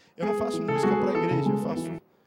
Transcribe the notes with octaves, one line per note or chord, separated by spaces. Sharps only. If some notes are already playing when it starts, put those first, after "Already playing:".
G#3 G#4
B3
E3
C#3 A4
G#4
G#3 F#4
G#4
B3
E3 A4
C#3
G#3
B3
E3